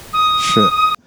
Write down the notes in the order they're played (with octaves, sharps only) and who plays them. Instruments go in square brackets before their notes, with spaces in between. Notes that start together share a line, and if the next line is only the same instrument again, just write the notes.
[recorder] D#6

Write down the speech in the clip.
是，